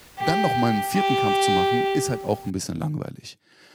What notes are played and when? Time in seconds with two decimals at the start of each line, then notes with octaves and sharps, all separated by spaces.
0.19 G4
0.96 G4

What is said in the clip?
dann noch mal einen vierten Kampf zu machen, ist halt auch ein bisschen langweilig.